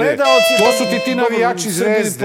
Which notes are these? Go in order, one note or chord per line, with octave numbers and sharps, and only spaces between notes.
E5
C5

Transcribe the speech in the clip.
Gledaoci, To su ti ti navijači Srbi, zvezde.